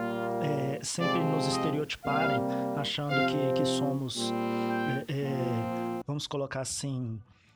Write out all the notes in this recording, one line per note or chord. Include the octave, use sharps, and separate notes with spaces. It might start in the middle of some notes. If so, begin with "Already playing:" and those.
Already playing: A#2 G3 A#3 F4
C3 F3 G#3 C4 D5
D#5
C3 G3 A#3 F5
C3 F3 C4 F5
A#2 G3 C4
G5
A#2 F3 C4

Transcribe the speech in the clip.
é, sempre nos estereotiparem, achando que, que somos, é, é, vamos colocar assim,